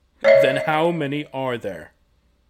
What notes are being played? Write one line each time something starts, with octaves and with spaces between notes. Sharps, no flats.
C#5 D#5 E5